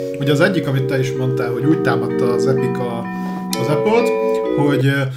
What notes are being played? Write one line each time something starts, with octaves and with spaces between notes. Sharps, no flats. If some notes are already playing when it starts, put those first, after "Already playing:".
Already playing: C#4 F#4 A#4 C#5
C#4 F#4 A#4 C#5
G3 B3 D#4 G4 A#4
G3 B3 D#4 G4 A#4
F#3 A#3 D#4 G4 A#4
F#3 A#3 D#4 G4 A#4
F#3 B3 E4
F#3 B3 E4
G3 B3 E4 A4 C#5
G3 B3 E4 A4 C#5
D#4 F#4 B4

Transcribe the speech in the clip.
hogy az egyik, amit te is mondtál, hogy úgy támadta az Epic a, az Apple-t, hogy